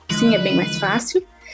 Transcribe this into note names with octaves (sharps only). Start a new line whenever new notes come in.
D3 E3 F3 G#3 B4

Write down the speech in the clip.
Sim, é bem mais fácil.